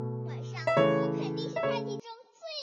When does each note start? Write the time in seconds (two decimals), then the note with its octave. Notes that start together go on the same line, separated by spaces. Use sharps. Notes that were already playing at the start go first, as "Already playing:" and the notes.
Already playing: B2 A3
0.67 E5
0.76 C#3 E3 A3 C#5
1.56 E5
1.63 C#3 A3 C#5